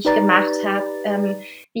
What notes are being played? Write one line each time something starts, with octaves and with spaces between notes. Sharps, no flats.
D#4 G4 B4 D5 A#5 A6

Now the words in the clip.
ich gemacht habe, ähm, wie